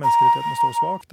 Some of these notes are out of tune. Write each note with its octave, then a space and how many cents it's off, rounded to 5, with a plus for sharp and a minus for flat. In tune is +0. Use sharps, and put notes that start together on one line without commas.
A#5 +10